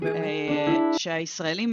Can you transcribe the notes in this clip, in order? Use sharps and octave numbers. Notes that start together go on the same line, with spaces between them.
G#4
D4
E4